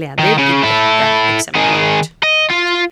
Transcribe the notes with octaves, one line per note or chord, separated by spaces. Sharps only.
D#3
C#3
E4 A4
D#3 G#4
D#5
F4